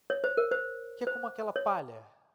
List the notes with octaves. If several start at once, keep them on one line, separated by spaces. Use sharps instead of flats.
C#5
C5
A#4
C5
C5
C#5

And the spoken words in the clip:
que é como aquela palha,